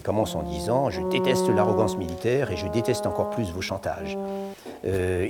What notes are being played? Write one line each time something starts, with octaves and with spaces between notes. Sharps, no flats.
F3
F#3
G#3
G3